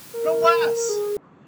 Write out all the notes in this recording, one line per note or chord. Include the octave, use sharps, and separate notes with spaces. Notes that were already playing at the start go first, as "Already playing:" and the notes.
A#4
A#4
G#4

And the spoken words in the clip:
No less!